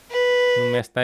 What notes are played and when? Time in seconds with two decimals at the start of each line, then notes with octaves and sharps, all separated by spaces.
0.10 B4